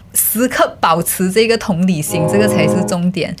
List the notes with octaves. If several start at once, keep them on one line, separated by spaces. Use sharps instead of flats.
G#2 B2 G#3